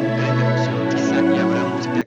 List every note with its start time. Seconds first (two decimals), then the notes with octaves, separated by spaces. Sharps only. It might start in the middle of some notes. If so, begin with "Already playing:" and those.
Already playing: B2 A3 E4 A4 C#5 E5
0.15 B4
0.45 A2 F#3 C#4 E4 C#5
0.75 F#5
1.33 B5
1.62 B2 B3 E4 A5